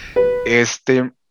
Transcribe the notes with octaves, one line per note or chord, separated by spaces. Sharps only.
B4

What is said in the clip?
Este,